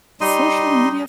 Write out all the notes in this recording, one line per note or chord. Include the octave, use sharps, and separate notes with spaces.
G3 D#4 D#5 C6